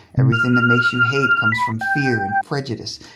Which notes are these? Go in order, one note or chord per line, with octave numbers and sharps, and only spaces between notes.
C3
F6
B5
G5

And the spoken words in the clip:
Everything that makes you hate comes from fear and prejudice.